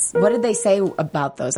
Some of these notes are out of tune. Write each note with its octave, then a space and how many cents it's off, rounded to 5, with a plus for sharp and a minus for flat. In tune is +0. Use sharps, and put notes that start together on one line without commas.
A#4 +25